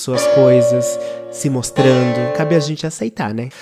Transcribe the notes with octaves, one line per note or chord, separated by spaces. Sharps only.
A#2 C#4 D5
A3 C4 D4